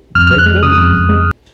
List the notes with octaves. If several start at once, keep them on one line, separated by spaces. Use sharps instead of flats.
F2 F6
F2 F6
F#6
G#3
C#3 D#6
F2
F2
G#3